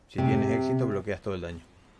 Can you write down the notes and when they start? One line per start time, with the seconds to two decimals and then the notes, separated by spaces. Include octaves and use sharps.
0.18 C3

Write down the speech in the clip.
Si tienes éxito, bloqueas todo el daño.